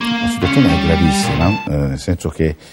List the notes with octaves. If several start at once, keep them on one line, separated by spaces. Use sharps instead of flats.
A#3
C#2 C#4
G3
A#2
A5